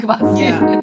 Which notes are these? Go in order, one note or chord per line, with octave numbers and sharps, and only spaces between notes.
G#2 G#3 D#4 F#4
G#3 D#4 F#4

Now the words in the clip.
quasi. Ja,